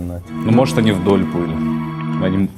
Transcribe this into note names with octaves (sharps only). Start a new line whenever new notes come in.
D#3 A#3 E4 C#6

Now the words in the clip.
нате. Ну, может, они вдоль плыли. Они